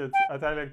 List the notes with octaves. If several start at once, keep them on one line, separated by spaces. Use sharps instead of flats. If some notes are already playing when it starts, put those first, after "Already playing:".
G5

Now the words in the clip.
het uiteindelijk